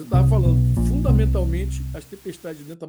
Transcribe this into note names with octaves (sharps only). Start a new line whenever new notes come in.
C2 C3
B1 B2
A#1 A#2
C2 C3